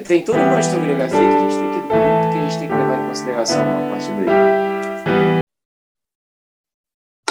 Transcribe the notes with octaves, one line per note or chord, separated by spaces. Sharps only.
E3 G3 B3 E4 G4
G3 D4 A4
E3 A3 E4 A4
D3 A3 G4
D3 B3 E4
G3 E4 G4
E3 G3 B3